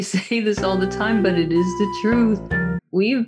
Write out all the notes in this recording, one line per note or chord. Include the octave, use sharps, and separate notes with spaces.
B1 G4
F4
B5
A1
D#2 C#3 F3 G3 A#4 A6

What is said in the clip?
say this all the time, but it is the truth. We've